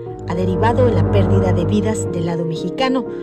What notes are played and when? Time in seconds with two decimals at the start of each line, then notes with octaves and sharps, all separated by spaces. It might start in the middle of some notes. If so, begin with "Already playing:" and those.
0.12 G#1 G2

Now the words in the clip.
ha derivado en la pérdida de vidas del lado mexicano,